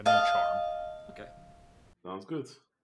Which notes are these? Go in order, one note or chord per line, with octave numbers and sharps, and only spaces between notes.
D#5 F5 A5